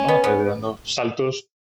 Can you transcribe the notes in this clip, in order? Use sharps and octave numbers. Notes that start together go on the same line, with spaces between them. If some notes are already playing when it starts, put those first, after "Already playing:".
Already playing: C#4
B3
B3